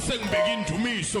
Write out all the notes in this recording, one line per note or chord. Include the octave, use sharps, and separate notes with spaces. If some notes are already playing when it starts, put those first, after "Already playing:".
D#5 F#5 A#5 C6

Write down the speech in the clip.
sengibeka indumiso